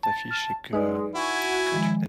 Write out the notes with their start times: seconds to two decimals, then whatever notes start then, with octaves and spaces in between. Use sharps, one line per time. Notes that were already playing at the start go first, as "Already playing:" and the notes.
0.03 A5
0.31 F6
0.73 G#3 D#4 B4 D5
1.15 E4 F#4 G#5
1.72 D#3 F3 G#3